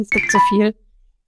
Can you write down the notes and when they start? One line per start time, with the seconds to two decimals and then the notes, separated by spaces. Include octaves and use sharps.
0.12 C#7
0.18 D7
0.23 C7
0.29 A6
0.35 B5